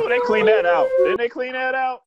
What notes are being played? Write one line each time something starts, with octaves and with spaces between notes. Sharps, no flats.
B4
A4
C5
C5
F#4